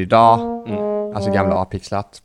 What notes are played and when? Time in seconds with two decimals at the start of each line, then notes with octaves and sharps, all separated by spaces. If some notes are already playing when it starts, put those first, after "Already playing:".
0.21 A#3
0.69 G#3
1.17 G3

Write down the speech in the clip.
Idag. Mm. Alltså gamla A-pixlat